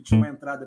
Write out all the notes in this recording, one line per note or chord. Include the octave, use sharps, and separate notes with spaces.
A2 A3